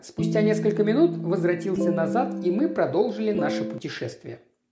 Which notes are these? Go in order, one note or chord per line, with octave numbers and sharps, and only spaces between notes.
E3 A3 E4
G3 E4 C5
A3 E4 C5